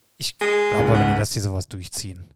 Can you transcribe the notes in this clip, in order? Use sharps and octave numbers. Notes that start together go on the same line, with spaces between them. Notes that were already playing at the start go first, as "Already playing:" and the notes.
G#3
C#2 G#2
B3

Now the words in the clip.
ich glaube aber nicht, dass die sowas durchziehen.